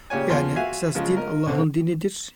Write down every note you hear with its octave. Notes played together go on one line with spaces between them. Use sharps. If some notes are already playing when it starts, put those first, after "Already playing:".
A#2 C#3 G4 C#5 G#5
E2 F3 C6
F#4 E5 F5 G#5
C#3 F3 G#3
A#4 D#5
B1 D3 C4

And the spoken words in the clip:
Yani esas din Allah'ın dinidir.